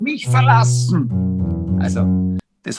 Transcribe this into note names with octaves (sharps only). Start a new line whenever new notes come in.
B2
F#2
E2
F#2
F#2